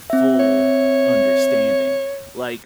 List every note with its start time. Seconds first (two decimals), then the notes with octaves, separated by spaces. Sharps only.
0.10 C4 E5
0.40 C#5